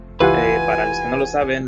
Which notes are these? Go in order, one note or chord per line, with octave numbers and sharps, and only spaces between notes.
C#2 E3 F4 G4 B4 F#5 G#5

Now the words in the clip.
Eh, para los que no lo saben,